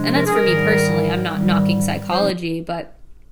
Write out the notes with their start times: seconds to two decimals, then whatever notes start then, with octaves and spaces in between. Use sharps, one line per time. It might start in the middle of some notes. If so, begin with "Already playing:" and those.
Already playing: C3 F3 G#3 D4
0.16 A#4
0.26 G#4
0.36 A#4
0.44 G#2 D#3 G3
1.28 G#2 D#3 G3
2.12 C3 F3 C4 D#4 C5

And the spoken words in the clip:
And that's for me personally. I'm not knocking psychology, but